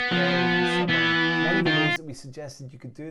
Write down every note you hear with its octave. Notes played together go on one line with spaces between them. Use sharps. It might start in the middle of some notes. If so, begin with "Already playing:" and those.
Already playing: B3
F3
E3 B3
D#3 F4